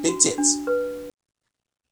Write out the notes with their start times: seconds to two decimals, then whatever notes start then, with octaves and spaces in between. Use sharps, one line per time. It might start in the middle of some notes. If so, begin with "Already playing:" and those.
Already playing: D4
0.09 F#4
0.38 D4
0.67 B4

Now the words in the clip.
big tits.